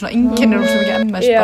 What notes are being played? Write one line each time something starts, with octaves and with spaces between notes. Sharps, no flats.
A3
C#5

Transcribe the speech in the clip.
Svona enginn er Mhm. úrslega mikið MS Já.